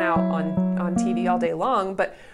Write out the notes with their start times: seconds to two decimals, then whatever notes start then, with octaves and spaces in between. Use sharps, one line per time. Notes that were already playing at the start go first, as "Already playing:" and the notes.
Already playing: E4
0.16 F#3
0.57 F#3
0.96 A#3